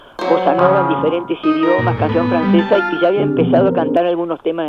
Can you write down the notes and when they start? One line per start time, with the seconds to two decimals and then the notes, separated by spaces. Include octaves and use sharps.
0.19 F#3 C5
0.58 C#3 F3 C#4
1.44 D#4
1.63 A#4
1.78 A#2
1.97 A2
2.09 B3
2.42 G3
2.58 A5
2.75 F4
3.15 D3 C4 D4 G4 G#4
3.36 B2 D#3 F3 B3 C4
3.62 A#4 C5
3.79 B3 C#4 D4 G#4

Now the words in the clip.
bossa nova en diferentes idiomas, canción francesa, y ya había empezado a cantar algunos temas